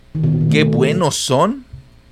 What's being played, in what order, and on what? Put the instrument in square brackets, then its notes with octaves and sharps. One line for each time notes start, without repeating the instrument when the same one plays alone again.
[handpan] D#3
B2
A#2
D#3
A3